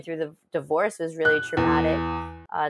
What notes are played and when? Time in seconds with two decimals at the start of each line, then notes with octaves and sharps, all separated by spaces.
1.25 F#6
1.57 E2